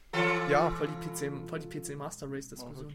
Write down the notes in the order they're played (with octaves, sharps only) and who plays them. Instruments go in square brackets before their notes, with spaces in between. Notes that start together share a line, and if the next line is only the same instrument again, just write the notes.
[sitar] E3 F4 A4